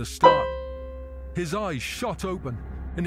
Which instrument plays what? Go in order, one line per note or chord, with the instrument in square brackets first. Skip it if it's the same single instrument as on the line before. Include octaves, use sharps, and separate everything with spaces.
[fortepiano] C5 B5